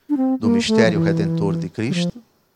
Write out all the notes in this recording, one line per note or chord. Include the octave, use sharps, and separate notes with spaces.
D4
C4
A#3
A3
F3
E3
G3
F3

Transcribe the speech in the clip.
do mistério redentor de Cristo,